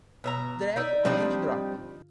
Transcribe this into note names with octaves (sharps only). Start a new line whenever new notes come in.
B2 E5 A#5
D#4 D5 E5
F3 G3 C4 D4 D#4 G4